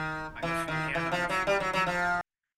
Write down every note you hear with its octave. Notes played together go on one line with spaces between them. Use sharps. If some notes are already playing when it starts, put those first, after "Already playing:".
Already playing: D#3
E3
D#3
E3
F3
F#3
G3
F#3
F#3
F3